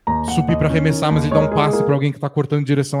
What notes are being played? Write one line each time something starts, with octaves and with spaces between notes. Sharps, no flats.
D#2 A#5
D#2 F#5
D#2 D#5
C#4
D#3
D#2
G#3 C#5
A#4
G#3 G#4
G#4
A#3 G#4